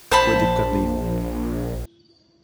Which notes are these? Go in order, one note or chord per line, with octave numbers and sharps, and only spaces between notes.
A#1 C5 A5 B5